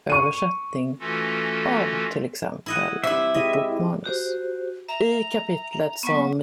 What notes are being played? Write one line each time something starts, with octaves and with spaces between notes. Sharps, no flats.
C#6 D#7
E3 A3 C#4 F4 F#4 A4
E4 D#5 F#5
C3 G3 E4 E5
G#3 E4 G4 D#5
F#4 G4 C5
E5 A#5
F#3 A#3 B3 C#6